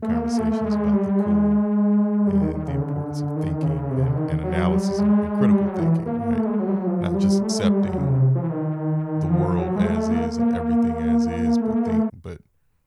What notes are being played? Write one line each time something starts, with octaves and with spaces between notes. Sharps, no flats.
A3
A#3
A#3
A3
A3
G#3
G3
G#3
G3
D#3
D#3
C#3
D3
D#3
C#3
C3
D3
D#3
F#3
G3
G#3
G3
F#3
E3
A#3
A#3
A3
G#3
F#3
G3
F#3
F3
G3
A3
G#3
G3
F#3
C#3
C3
F3
E3
D#3
F3
F#3
G#3
A3
A#3
A#3
A#3
A3
A#3
A3